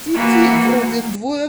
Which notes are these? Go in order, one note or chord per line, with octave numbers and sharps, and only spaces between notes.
E3 A#3 F#4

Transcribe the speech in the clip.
детей, вроде двое